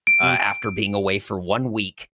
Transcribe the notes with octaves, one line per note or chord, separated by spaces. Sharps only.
D7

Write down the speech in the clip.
uh, Mm. after being away for one week.